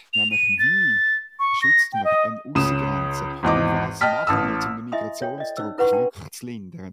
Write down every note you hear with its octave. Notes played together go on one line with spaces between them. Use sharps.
F7
D#7
A6
C#6
A#6
G5
D#5
C#2 C#3 D#6 E7
G#1 E2 D#5 D6
D#5 G5 A5 F6 B6
A1 A5 D#6 E6
E4 D#5 E5 G#5 C6 D#6
A4 C#5 G5
D5 D#5
C#4 D#4 C5 E6
E4 B4 F#5 C6 C#6
D4 G5 A5